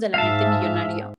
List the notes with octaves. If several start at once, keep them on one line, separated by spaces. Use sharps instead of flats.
G#2 E5 F5 A5